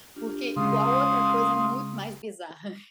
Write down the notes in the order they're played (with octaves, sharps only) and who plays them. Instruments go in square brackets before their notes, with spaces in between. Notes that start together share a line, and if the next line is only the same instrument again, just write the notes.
[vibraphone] D4 F4 G4
[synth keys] C#3 G#3 [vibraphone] C#4 C#6 [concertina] F4 [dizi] D#6